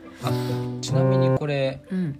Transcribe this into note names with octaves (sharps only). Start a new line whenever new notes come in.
B2
C3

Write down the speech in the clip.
ーちなみにこれうん。